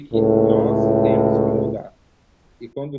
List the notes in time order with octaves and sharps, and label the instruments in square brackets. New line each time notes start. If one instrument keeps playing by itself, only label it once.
[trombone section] C#2 A2